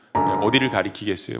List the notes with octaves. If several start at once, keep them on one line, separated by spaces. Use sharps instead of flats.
C#2 F#2 D3 A#5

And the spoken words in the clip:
예, 어디를 가리키겠어요?